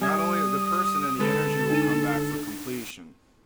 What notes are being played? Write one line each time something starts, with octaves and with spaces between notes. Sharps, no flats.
G3 E5 G#5 D#6 G#6
D3 G#3 A4 B4
D4 D#4 D#7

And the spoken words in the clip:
Not only the person and the energy will come back for completion.